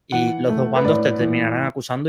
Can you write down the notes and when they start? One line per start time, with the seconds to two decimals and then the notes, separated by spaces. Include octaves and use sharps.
0.12 E3 F#5
0.49 A3
0.76 B4
0.85 A2 D5
1.20 E3